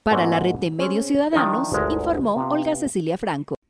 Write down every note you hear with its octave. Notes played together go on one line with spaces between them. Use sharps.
G#2 A3 A#3 C4 F#4
C4 C#4 G#4
D#3 F3 D4 E4 A#4
G1 D2 G#3 A#4 E5
C3 B3 F4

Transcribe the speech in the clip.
Para la red de medios ciudadanos, informó Olga Cecilia Franco.